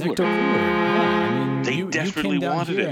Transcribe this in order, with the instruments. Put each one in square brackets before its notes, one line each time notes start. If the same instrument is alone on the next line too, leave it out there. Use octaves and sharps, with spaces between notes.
[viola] F3 G#3